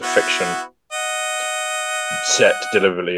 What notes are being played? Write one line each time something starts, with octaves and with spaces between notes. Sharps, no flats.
B3 E4 F#4
D#5 F#5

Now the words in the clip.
of fiction set deliberately